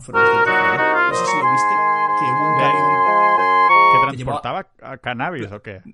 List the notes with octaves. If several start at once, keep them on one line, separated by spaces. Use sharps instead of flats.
C2 F#4 A#4
A#2 F#3 D#4 F#4
C2 D#4 F#4
F4
A#2 F#3 C5 D#5
A#5 C#6
G#2 G#5 C6
D#3 G#3
G#2 G#5 C6
D#3 G#3
F#2
F3 G#3
F#2 G#5 C6
F3 G#3 A#5 C#6